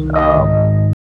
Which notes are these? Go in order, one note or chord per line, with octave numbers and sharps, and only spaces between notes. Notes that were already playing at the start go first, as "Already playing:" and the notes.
Already playing: C2 D#3
D#5
G#2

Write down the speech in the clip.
Um,